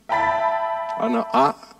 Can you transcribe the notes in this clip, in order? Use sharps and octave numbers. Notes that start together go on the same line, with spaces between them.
E5 G5 A5 B5 A6 B6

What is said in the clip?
I know, I,